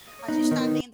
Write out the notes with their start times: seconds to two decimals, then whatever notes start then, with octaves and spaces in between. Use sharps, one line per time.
0.07 D#5
0.19 C#5
0.28 B3 D#4 B4
0.51 D#3